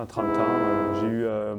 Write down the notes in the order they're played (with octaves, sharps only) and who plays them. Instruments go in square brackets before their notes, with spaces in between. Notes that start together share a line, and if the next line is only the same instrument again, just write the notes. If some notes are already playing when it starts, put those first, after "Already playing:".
[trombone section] C2 G#2 B3 E4